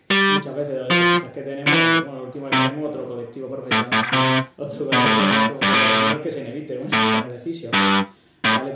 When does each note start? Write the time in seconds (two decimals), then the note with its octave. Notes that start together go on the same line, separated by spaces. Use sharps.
0.11 G3
0.91 F3
1.67 D3
1.72 E3
2.53 C3
3.72 A2
3.92 A2
4.13 C3
4.93 B2
5.06 A2
5.20 G2
5.32 A2
5.62 G2
5.73 A2
6.93 A2
7.74 G2
8.45 A2